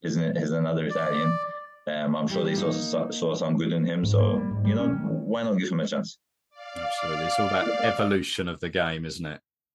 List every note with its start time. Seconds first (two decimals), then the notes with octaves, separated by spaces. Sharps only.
0.90 D5
2.30 G3 G4 C5
2.55 A#3 D#4
4.03 G#2
4.19 A#3
4.37 G3
4.51 G#2
4.65 G3
4.79 C#4
4.93 D#3
6.50 D5 F5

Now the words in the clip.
Isn't is another Italian. Um, I'm sure they saw saw some good in him. So you know, why not give him a chance? Absolutely, it's all that evolution of the game, isn't it?